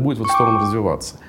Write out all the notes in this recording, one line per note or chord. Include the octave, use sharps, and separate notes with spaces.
G5 C#6 D6